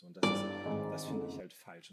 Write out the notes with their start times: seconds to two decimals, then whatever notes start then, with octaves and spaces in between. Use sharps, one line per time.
0.22 G1 G2 E3 G3 D5
0.65 G#1 G#2 D#3 G#3 C4
1.07 F#1 F2 D3